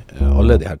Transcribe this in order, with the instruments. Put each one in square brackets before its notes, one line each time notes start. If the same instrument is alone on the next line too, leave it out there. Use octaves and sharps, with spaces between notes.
[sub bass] C#2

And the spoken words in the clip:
uh, alle de her